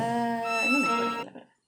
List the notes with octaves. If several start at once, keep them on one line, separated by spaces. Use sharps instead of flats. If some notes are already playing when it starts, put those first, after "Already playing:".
E6
A#3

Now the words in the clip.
Uh, no me acuerdo, la verdad.